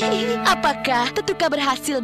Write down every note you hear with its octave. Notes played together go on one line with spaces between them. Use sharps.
A3 A4 E5 F#5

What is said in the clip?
Apakah Tetuka berhasil